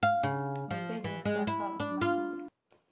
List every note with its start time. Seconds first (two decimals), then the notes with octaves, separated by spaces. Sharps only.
0.03 F5
0.23 C#3
0.71 F3
1.04 E3
1.25 G#3
1.47 E4
1.80 D4
2.01 F4